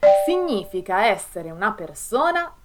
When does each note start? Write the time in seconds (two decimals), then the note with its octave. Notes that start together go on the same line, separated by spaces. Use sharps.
0.03 D5 G5